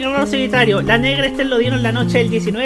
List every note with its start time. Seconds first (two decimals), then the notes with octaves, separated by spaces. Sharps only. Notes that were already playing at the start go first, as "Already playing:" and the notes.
0.17 G#3
0.54 C#3
0.90 G#4
1.28 C4
1.65 A#2
2.02 F3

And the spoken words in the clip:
guerrero solitario, la negra este lo dieron la noche del 19